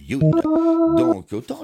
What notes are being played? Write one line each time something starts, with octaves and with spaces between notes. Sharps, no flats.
D#3
E4
D#4
E4